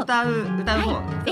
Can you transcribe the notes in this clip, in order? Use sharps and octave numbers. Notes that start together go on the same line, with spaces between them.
D#3 A4 C6
F#3 F4 G4 G#5
D2 G#4 B5
F#2 E5 A#5
A2 D#3 D#5